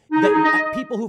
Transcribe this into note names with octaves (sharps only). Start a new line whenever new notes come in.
D#4
G#4
D#4
D#5